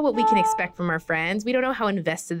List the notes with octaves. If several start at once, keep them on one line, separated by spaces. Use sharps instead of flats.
A4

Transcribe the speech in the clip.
what we can expect from our friends. We don't know how invested